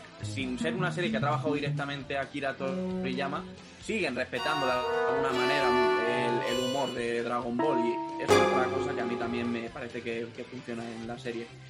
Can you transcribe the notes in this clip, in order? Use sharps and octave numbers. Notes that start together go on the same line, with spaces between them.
G#2
B1
A#3
D#3
A3
C3
C#4
D3
F#3
F4 F#4 A#5
A3 B3 A#4
A3 D4 F#4 D5 E5
F#4
C3 G#4
B4 C5 F#6
E4 A#5
G2 C4 F4 F#4 G#4 D6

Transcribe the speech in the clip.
sin ser una serie que ha trabajado directamente Akira Toriyama, siguen respetando de alguna manera el, el humor de Dragon Ball y eso es otra cosa que a mí también me parece que, que funciona en la serie.